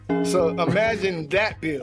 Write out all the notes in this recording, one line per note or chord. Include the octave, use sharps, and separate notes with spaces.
F3 C#4 G#4 G#5 C7